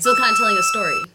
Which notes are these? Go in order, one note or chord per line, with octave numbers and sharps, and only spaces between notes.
E6